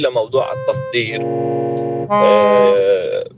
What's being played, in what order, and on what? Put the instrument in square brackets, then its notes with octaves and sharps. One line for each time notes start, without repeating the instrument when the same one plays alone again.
[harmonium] C5
A#2 C#3
[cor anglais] G#3 [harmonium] D#5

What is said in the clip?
لموضوع التصدير آه،